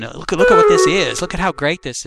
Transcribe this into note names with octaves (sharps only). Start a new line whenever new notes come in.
B4
A4
G#4
F#4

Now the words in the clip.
Look at look at what this is. Look at how great this